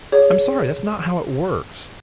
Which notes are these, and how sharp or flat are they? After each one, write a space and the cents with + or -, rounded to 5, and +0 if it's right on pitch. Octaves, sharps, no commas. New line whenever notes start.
G#4 +0 C#5 +20